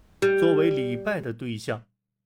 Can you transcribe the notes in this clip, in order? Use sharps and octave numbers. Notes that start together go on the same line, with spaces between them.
G3